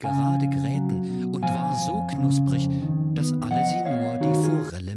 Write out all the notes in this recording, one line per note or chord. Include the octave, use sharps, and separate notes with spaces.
C#3 F5 G#5
F2
F#3
B2
F3 F5 G#5
F2
C#3
F2
D#3
B3
F3 D#5 F#5
B3 C#5 F5
D#3 D#4 F#4
F4 G#4